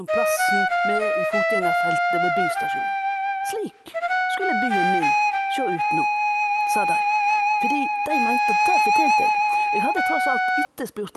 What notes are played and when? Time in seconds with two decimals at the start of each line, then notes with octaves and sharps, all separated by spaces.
0.08 D#5
0.38 F#5
0.70 F5
1.00 D#5
1.32 E5
1.62 F5
2.55 G5
3.94 E5
4.01 F5
4.09 F#5
4.40 F#5
4.70 G5
5.01 G#5
5.32 G5
5.78 G#5
8.09 G#5
9.96 F#5